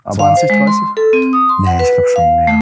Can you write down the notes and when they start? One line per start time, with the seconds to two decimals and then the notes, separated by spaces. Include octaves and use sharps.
0.19 F5
0.37 C5
0.50 G#3
0.67 C6
0.97 A4
1.13 C4
1.33 D#6
1.49 C6
1.67 F#5
1.80 B4
2.16 F5
2.47 A3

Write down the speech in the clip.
Aber 20, 30, Nee, ich glaube schon mehr.